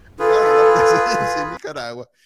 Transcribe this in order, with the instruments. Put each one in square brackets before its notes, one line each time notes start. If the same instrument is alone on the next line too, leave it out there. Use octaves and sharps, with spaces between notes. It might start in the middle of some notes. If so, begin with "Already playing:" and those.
[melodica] F4 G#4 B4 [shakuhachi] A4